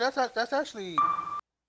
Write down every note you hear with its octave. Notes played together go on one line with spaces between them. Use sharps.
D6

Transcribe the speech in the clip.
that's that's actually